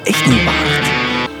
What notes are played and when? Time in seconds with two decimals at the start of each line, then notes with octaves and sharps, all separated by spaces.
0.14 D#3
0.31 F3
0.48 D#3
0.65 D3
0.82 B2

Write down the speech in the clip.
echt niet waard.